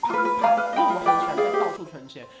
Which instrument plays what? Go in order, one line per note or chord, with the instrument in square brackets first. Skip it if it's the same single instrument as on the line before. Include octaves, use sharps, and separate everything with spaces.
[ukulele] F4 B4
B4
D5 F5 G#5
B4
D#5 G5 B5
F4
B4 D5 G5
F4
G#4 D5 F5
G4